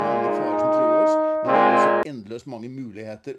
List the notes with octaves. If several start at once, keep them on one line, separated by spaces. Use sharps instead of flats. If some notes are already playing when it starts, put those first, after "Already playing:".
Already playing: A#2 G#3
D#4
A#2 G#3 C4